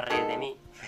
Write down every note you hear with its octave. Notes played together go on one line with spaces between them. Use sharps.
D#3 G#3 B3 A4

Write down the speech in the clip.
reír de mí,